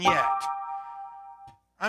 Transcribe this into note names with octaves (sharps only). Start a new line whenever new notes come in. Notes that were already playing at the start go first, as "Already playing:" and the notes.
G5 A#5 D6 E6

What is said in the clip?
yet. I